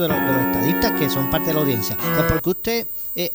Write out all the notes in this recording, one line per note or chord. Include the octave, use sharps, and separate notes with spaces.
F#3 C#4 F4 A4 A#4 G#5
F#4
A#2 E3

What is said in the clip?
de, de, los estadistas que son parte de la audiencia, o sea, porque usted eh,